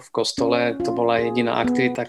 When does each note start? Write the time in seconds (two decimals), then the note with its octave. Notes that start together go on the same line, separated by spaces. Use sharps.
0.38 C#4
0.80 F4
1.18 G#4
1.64 B3